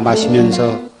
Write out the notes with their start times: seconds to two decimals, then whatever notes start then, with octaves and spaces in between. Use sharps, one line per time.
0.08 G#3 A3
0.22 A#3 D4
0.38 F#3
0.52 F4
0.68 B3